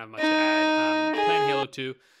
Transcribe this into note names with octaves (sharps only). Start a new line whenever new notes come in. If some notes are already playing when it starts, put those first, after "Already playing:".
D#4
G#4